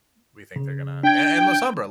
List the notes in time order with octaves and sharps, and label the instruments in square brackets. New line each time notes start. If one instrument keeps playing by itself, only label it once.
[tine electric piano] C#3
[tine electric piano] D4 G#6 [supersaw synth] G5